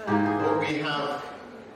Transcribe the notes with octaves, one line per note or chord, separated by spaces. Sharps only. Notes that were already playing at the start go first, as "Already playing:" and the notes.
G#2 E3 A#3 G4
G#4
A#4 C5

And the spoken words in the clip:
what we have,